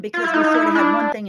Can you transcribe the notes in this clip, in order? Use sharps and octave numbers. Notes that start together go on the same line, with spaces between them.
F4
E4
D#4
D#4
E4
D4